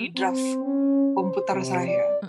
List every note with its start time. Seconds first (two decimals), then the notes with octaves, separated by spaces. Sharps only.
0.16 C4
0.64 C#4
1.17 C5
1.53 C3
1.88 D5